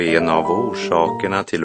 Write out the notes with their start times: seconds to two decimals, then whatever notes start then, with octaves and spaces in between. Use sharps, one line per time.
0.08 G3 D5
0.20 E5
0.32 G3 G5
0.45 B5
0.57 G3
0.82 G3
1.06 A#2 A#5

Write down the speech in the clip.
en av orsakerna till